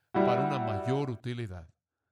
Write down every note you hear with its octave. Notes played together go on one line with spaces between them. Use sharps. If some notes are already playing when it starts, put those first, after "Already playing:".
G3 E4 F#4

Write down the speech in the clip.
para una mayor utilidad.